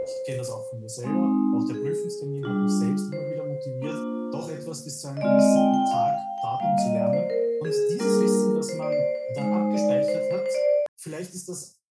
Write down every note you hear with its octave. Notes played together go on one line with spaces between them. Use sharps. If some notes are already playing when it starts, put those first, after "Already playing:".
Already playing: C5
G#3 C4 D#4
G#4
G3 D4 F4
C5
A#3 D4 F4
D#5
G#3 C4 F4 D5
D#5
G5
G5
F5
G5
G5
G3 A#3 F4 F5
D#5
D5
C5
A#4
G#4
G3 A#3 D4 F4 A#4
G#4
A#4
C5
D5
C5
C5
G#3 D#4 C5
D5
C5
C5
C5
D5